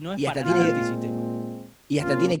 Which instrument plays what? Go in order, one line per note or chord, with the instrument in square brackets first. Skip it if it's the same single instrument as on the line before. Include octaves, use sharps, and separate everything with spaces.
[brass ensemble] A#2 G#3 C4 F4
C3 F3 A#3 C#4 F4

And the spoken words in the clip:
no es para nada antisistema. Y hasta tiene